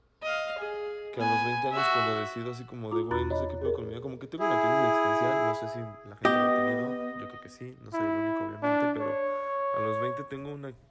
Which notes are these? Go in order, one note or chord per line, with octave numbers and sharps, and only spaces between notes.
D#5 F5
G#4
B3 G#5
F#4 E5
F4 A#5 D6
E2 F#4 A#5 B5 F#6 A6
C#5 D#5 B5
G#4 A#4
E4 G#4
B3 G4 D#5
E4
D4
C#5